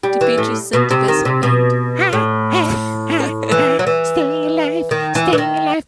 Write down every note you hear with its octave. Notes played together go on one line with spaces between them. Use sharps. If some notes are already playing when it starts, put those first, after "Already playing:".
G3
E3
A2
B2
C3
D#3
C3
B2
A2
E3
F#3
E3
D#3
E3
E3
D#3